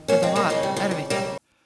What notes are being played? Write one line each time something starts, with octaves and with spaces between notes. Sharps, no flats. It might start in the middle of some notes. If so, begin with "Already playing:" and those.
Already playing: F2 D#3
A#3 C#4
G#3 C4
G3 A#3
F2 C#3 F3 G#3
G3
F3
G3
G3 A#3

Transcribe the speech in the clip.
Þetta var erfitt.